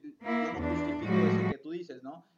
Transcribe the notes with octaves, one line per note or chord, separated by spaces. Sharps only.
A#3 E4
E2 D4
A2 F3 G3 G#3 F#4